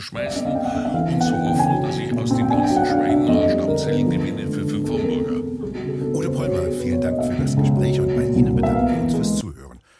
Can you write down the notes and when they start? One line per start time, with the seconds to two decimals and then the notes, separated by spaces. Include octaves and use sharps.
0.16 G3 D5
0.26 E5
0.35 C4 D#5
0.45 F5
0.55 C4 G5
0.65 F#5
0.75 C4 E5
0.85 E5
0.94 E3 F5
1.07 F5
1.14 B3
1.21 F#5
1.33 E3 G5
1.46 G5
1.53 C#3
1.59 G#5
1.72 F#3
1.92 F#3
2.11 A#2
2.31 C4
2.41 G5
2.50 D4 G#5
2.63 G5
2.70 F#3
2.76 F#5
2.89 D4 F5
3.09 D4 E5
3.28 F2 D#5
3.48 G3
3.67 D3 A#4
3.87 B3 A#4
4.06 F3
4.26 D3
4.46 A3
4.65 A3
4.84 E2 A4
4.94 G#4
5.04 C4 A#4
5.13 A4
5.23 E2
5.43 B2
5.62 G3 G#4
5.75 F#4
5.82 C#3
5.89 G#4
6.01 C4 A4
6.14 B4
6.21 C#3
6.27 C5
6.40 F#3 C#5
6.48 F#4
6.54 G4
6.60 F#3
6.67 G#4
6.80 B2 B4
6.92 C#5
7.00 A#3
7.05 D#5
7.19 B2 E5
7.38 C#2
7.57 C#2
7.77 F#3
7.97 F#3
8.16 A#2
8.36 C2
8.55 A#3
8.63 E5
8.75 B3 F5
8.95 E3
9.14 G#3